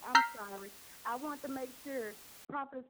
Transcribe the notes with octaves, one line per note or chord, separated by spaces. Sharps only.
A#5 E6 F6 G6 B6 C7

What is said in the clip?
I'm sorry, I want to make sure, Prophetess